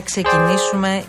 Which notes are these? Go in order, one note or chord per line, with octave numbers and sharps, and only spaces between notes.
G#4 C5 D5 G5